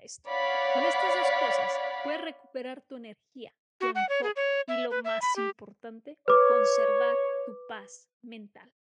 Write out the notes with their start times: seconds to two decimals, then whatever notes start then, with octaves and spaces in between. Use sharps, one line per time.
0.28 C#5 D5 F5 F#5 B5
3.81 F#4
3.95 F#5
4.09 C#5
4.23 G#4
4.36 C#5
4.68 E5
4.90 B4
5.05 E5
5.22 B5
5.36 G4
6.28 B4 C#5 D6